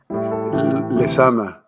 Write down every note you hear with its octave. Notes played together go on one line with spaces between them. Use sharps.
A2 G3 E4
A4
A2 E3 A3 G4
D2 C3 E3